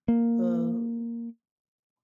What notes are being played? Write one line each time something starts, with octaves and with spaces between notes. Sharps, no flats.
A#3